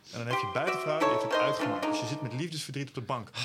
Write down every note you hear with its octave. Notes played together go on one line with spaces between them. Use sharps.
G4 C6
F#4 D5 E5
D#4 E4 A4 C#5
D#3 C5 D#5
E3 D4 F4
D3 G#3 D#4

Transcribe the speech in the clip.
En dan heeft je buitenvrouw, die heeft het uitgemaakt. Dus je zit met liefdesverdriet op de bank.